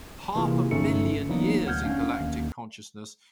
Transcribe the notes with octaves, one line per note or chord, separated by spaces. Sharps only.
C3 E3 A#3 F4 G#4
G1 A3 C#4 D#4 A4 C#7
E3 F#3 A#3 B3 D4 D#4
D2 F#5 F6 G6 G#6
C#4 D4 F5
D#2